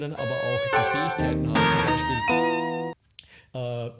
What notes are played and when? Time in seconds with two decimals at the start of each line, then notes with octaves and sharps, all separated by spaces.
0.17 C#5
0.73 G4 A4 C5 F#5 G5
1.19 D#2 C3 D#3
1.55 A1 F2 A2 A#4
1.88 D#4 A#5
2.28 E3 B3 F4 D#7